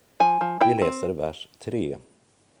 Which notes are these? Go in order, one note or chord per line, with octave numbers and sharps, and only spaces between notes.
F3 G#5
F3
E4 G5
C4